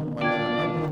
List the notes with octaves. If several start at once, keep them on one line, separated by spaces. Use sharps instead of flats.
D4 F4 D5 G5 G#6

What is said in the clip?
ولا أب